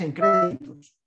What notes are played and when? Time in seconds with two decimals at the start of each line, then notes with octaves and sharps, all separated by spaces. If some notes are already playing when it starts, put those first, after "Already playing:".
0.22 E5